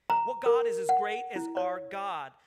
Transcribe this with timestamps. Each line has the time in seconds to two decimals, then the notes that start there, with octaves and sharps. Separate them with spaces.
0.10 A#5
0.46 A#4
0.89 F#5
1.36 E4
1.57 C#5